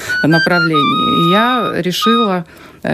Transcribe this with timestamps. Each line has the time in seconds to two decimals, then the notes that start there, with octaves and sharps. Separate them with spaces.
0.09 F#6
0.31 G6
0.51 F6
0.73 D#6
0.83 D6
0.92 D#6
2.02 D#6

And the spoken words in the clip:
направлении. И я решила